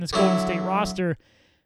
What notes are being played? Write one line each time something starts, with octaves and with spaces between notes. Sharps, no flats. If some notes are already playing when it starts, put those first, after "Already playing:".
D3 F#3 E4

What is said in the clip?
this Golden State roster.